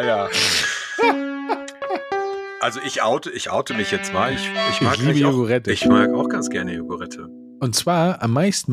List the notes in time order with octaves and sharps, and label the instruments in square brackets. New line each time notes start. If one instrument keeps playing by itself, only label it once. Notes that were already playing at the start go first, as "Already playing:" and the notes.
[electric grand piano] A4
G#6
C#4
C#5
G4
[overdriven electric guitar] G3
[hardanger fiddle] E5 C#6
[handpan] B3 D#4 F#4 E5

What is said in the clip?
ja. Also ich oute, ich oute mich jetzt mal. Ich, ich mag Ich liebe auch, Jogurette. Ich mag auch ganz gerne Jogurette. Und zwar am meisten